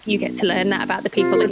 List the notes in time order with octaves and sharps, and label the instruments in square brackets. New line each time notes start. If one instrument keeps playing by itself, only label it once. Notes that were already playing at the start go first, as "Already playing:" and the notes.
[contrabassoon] B1
G1
[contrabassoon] C3 [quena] F4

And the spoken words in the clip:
you get to learn that about the people you're that